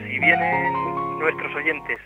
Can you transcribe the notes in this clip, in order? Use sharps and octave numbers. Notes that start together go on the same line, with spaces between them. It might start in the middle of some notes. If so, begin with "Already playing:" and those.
Already playing: G#2 A#3
F3 F5
F#5
G#5
C#3 A#5
A#5
C6
F4
C#6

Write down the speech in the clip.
si vienen nuestros oyentes